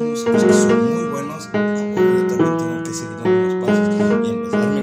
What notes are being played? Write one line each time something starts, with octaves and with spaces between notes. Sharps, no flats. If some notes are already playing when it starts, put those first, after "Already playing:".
Already playing: A#3
A#3
G#3
F#3
G#3
A#3
G#3
F#3
E3
F#3
G#3
G#3
A#3
G#3